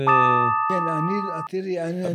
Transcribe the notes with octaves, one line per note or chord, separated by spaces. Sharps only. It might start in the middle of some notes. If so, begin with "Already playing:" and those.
A5 D6 D#6 A6 E7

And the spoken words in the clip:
אה, כן, אני, תראי, אני...